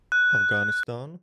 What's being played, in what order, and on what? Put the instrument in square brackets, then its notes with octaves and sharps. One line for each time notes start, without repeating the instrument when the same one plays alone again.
[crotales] F#6